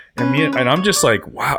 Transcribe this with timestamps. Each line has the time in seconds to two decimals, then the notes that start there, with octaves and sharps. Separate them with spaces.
0.18 C#4 B4
0.37 C#5
0.53 B4
0.57 C#5
0.76 C#5
0.96 D5